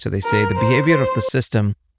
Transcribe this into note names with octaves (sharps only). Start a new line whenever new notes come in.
A#4
C5
C5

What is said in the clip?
So they say the behavior of the system